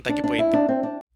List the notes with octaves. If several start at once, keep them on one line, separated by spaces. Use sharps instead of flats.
D4
D4
E4
D4
C4
D4